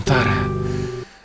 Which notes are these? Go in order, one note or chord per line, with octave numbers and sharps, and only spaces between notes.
G1 B2 G4